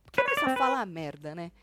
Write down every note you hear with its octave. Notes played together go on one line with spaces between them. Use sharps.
B4
C#5
D5
C4
B4